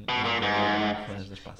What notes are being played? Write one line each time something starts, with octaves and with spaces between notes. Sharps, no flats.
B2
A#2
G#2